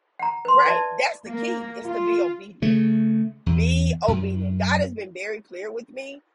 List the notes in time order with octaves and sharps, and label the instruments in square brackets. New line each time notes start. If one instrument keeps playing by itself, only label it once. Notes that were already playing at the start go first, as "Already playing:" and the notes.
[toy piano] F#5 A#5
B4 C6
B4 D5 E5 A5
[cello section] A#3
F4
[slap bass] C#3 A3
E2
F#2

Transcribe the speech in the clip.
right? That's the key, is to be obedient. Be obedient. God has been very clear with me.